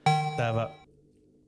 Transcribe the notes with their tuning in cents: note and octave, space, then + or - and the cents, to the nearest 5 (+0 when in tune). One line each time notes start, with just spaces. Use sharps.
D#3 -40 G5 -30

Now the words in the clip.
таава